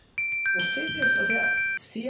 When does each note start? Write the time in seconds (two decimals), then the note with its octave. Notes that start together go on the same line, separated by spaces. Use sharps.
0.18 D7
0.32 D7
0.46 G6
0.60 G7
0.74 G7
0.88 G7
1.02 G6
1.16 G6
1.30 D7
1.43 G6
1.58 D7